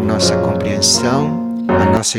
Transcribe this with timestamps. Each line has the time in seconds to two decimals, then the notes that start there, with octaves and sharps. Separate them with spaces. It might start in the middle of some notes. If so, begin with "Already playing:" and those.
Already playing: F#2 C#3 F#3
0.18 A#2 F3 G#3 C#4
0.94 A#3 F4 C5
1.69 F#2 A#3 D#4 A#4 C#5